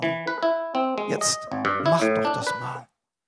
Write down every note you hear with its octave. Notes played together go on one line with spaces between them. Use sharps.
E3
B4
E4
C4
G#3
D#5
G#1
G2
E4
A2
D4
B4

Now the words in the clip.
Und jetzt mach doch das mal.